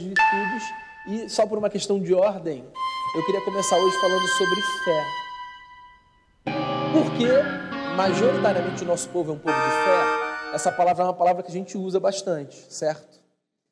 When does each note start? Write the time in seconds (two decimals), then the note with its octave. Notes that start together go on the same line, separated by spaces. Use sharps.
0.16 A5 A6
2.77 C6
3.17 B4
3.52 C6 G6
4.84 B5
6.47 D#2 C3 D#4 C#5 D5 G5 G#5
7.24 F#2 F6 G#6
7.72 A#3 C#4 C#6
8.05 C3 G3 G#3 F4 F5 F#6
9.47 D#4 A#4 A5 D6 D#6 G6
10.21 F#5